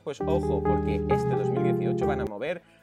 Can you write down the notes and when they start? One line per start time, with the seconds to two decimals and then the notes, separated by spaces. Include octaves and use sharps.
0.20 D#2 D#3 G3 D4 G4
0.43 G#4
0.65 D#2 D#3 G3 D4 G#4
1.11 C3 F3 G#3 G#4
1.33 G4
1.56 C3 F3 G#3 F4
2.02 D#2 D3 G#3 D#4 G4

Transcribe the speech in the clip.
Pues ojo, porque este 2018 van a mover